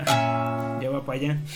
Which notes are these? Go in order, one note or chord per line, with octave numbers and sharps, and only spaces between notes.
A#2 F3 C#4 E5